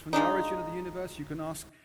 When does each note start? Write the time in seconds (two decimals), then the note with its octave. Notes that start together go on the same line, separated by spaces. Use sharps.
0.13 F3 G#3 D4 D#4